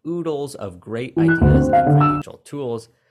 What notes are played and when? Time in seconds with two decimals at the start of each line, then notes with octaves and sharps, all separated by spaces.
1.16 E3
1.28 F#6
1.41 D2
1.53 C4
1.73 F5
1.86 D3
2.01 E6